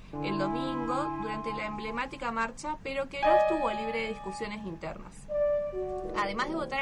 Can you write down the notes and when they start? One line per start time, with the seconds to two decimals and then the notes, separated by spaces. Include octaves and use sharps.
0.13 D3 D4 E4 G#5 C6
3.23 D5 D#5 G#5
5.29 D5
5.72 F#4
6.03 A2 D#3 G3 E4 B4
6.36 C3 E3 G3 A#3 C4 G4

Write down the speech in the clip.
el domingo durante la emblemática marcha, pero que no estuvo libre de discusiones internas. Además de votar